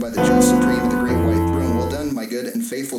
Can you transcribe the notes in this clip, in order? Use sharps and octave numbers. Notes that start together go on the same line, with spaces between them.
D2 D3 F3 B3 B4
F2 E3